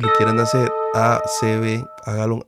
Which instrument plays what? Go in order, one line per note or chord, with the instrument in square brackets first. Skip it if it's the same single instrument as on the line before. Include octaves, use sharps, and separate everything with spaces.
[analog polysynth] A4 D#5 [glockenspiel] E6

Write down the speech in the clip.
lo quieren hacer ACB, hágalo